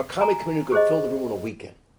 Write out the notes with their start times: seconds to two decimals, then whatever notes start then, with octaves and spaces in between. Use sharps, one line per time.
0.21 G#5 A#5
0.72 G4 G#4 C5 D#5